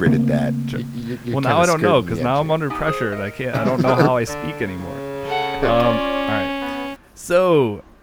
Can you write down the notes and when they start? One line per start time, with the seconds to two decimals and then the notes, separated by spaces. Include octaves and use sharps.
0.06 C#3 A3 A#3 C4
2.70 B3 D#4 G4 G#5
2.87 G#4 C5
3.12 A#4 D#5
3.53 G#2 D3 E3 F#3 C#4 E4
3.83 G#4 B4 C5 D#5 G5 A5
4.27 D3
4.66 C#3
5.27 A4 F#5
5.63 C#4 F4 C#5 D5
6.61 B3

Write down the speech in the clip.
hybrided that. You- you- well, now I don't know because now I'm under pressure and I can't. I don't know how I speak anymore. Um. All right. So